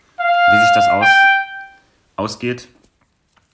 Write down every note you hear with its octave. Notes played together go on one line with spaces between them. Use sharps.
F5
G5